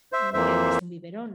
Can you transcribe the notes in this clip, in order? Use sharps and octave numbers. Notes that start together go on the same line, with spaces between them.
C5 E5
F2 E3 A#3 C5 E5